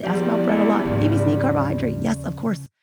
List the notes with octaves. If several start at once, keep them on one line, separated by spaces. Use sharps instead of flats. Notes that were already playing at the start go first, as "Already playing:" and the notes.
E2 F3 G3 G4 D5
A3 A#3 E4 A4
D#2 G#2 C#3 F3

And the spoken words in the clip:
They ask about bread a lot. Babies need carbohydrate. Yes, of course.